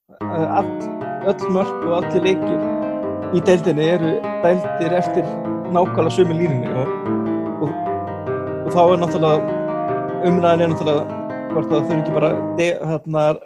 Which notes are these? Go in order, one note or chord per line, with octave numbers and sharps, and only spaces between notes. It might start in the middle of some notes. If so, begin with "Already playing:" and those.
G#2
D#3
F#3
A3
C#3
F#3
G3
B3
G#2
D#3
D#3
G#3
A3
C4
G2
D3
A3
C#4
G#3
C#4
G#3
C#4
C#3
F3
E3
A3
A2
F#3
A#2
F#3
D#3
F#3
D3
G3
A2
E3
G#2
F3
G2
D#3
C3
D#3
G2
D#3
D#3
G#3
F#3
A#3
C3
F3
G2
D#3
G#2
D#3
A3
C4
A2
E3
D#3
G3
G#2